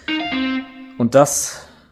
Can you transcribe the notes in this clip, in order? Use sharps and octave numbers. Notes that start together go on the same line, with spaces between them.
D#4
F5
C4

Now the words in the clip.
Und das